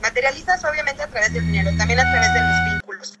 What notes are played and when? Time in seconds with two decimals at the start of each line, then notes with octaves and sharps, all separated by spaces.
1.24 E2 A#6 C#7
1.96 F#5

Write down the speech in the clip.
Materializas obviamente a través del dinero, también a través de los vínculos.